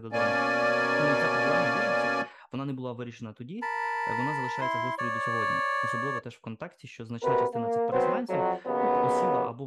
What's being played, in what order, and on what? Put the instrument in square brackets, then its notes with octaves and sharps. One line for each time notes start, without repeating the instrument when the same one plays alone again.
[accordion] B2 A#3 C#4 D5 G#5
[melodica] A#4 A5 B5
E4 C6
C#5 D5
[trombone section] C3 B3 F#4 A#4 B4
A#3
F#3 B3 C4 B4 C5
F2 F#3
D#2 C#3 F#3 B3